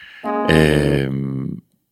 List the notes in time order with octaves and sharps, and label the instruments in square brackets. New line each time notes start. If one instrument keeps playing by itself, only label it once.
[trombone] G#3 [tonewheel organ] A#3 C#4 G#4
[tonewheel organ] D#3 A#3 D#4 A#4 C#5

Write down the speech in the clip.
Øhm,